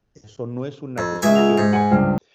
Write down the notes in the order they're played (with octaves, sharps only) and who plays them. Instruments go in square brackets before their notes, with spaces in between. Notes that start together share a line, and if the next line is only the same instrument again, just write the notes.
[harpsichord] F2 [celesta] A#5
[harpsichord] C#2 E5 G#5 [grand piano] G#4
[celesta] F4 F#5 F7
[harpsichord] G#2 [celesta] G4 G6
[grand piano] F#5 G#5
[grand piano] C#2 G2 [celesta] C5 G5 F6